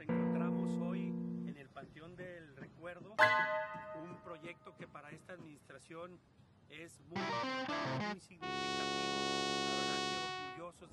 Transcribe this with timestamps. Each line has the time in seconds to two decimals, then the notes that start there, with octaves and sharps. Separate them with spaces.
0.09 F3 A#3 B4
3.19 D#5 A5 C6 F#6 G#6 B6
7.16 G3 E4
7.29 A#4 D5
7.43 C4
7.69 D4 E4
7.84 A2 C3
8.00 G#3
8.43 C#2 F#4